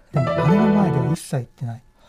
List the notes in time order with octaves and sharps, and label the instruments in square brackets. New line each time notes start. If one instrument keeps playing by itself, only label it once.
[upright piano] E2 [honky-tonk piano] E5
[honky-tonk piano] D5
[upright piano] E2 [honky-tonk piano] B4
[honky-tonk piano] A4
[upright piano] A3 [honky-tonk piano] F#4
[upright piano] E3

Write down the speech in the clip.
でも姉の前では一切言ってない。